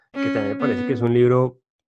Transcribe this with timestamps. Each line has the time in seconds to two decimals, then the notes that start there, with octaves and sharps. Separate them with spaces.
0.15 C#4
0.60 B3